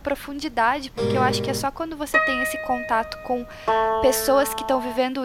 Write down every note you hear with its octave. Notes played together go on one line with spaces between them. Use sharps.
G#2 B2 G3 A#3
D#5
A3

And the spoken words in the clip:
profundidade, porque eu acho que é só quando você tem esse contato com pessoas que estão vivendo